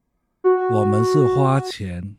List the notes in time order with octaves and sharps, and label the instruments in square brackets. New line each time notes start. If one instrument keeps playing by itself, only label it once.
[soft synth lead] F#4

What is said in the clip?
我们是花钱